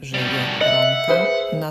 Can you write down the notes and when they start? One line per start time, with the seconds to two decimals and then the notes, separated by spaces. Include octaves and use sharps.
0.14 B2 G3
0.61 D#5 E5 F#5
1.08 G#4 B4 C5